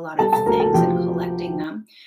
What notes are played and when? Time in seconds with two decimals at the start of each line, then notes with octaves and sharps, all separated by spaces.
0.18 G3 A4 A5
0.33 A4 A5
0.46 D2 A#4 A#5
0.60 A4 A5
0.74 F3 G4 G5